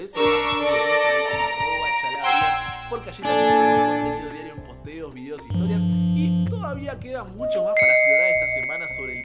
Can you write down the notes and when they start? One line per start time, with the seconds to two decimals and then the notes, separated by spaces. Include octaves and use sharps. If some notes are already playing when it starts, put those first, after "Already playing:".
0.16 D4 A#4 C#6 E6
0.62 A4 D5 A#6
1.32 A#5 D7
2.22 F#5 G5 C6 E6 G#6
3.25 A#2 D4 A4 D5 G#5
5.50 G2 F3
7.40 D#5
7.77 C7 C#7